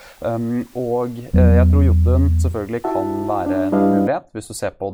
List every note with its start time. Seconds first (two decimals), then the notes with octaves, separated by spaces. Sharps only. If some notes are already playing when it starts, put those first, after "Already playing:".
1.33 E2 F#3 B3
2.84 E4 F#4 E5 F#5 A5
3.46 D4
3.72 G3 D4 E4 B4 D#5 F5